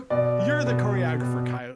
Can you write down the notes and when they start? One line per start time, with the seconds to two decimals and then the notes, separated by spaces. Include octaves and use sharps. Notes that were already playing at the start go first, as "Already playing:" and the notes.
0.10 B2 D5
0.39 B2
0.67 B2
0.94 B2
1.22 B2